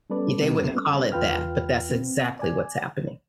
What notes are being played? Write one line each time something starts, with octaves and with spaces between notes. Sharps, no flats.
G3 B3 C#4 A4 B4 D5
E2 F4 B4 G5 F6
C4
D5 G#5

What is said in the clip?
They mm-hmm. wouldn't call it that, but that's exactly what's happening.